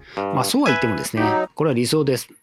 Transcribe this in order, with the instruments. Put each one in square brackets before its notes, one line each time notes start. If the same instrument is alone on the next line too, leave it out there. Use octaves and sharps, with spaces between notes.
[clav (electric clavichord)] G2
B4 E5 G#5
[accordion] F#3 D#4 [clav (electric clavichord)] G4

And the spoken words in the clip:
まあそうは言ってもですね、これは理想です。